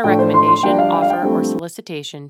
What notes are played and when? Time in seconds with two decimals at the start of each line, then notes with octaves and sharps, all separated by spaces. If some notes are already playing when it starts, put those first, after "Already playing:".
0.04 A2 F3 A3 D4 G5
0.19 C5
0.34 C6
0.48 C6
0.63 G2 F3 D4 G5
0.78 F5
0.93 G5
1.02 F5
1.10 G5
1.23 G2 F3 A3 C4